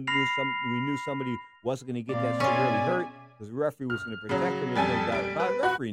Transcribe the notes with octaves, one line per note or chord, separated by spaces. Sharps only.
B5 F6 A#6 C7 F7
A#2 C4 D5 F5
B2 C#4 F4 G#4 E5 G#5
F6
C#3 F#3
F2 G3 A4 G#5
G3 D7
B4
F#4 B5 F#6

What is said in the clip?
knew some we knew somebody wasn't going to get that severely hurt because the referee was going to protect them. There's no doubt about it. The referee